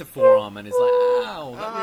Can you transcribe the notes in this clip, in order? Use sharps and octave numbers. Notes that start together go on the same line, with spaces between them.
C5
B4